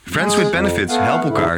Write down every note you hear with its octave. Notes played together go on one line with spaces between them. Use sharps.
G#3 G#4
F2
A3 B3 F5 F#5
G#2 D3 E4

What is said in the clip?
Friends with benefits. Help elkaar.